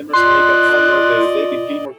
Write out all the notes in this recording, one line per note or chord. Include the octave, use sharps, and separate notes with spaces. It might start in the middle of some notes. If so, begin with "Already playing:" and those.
F4 D5 D#5 C6 F#6